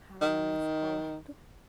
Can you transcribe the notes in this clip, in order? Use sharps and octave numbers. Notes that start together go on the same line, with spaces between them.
D#3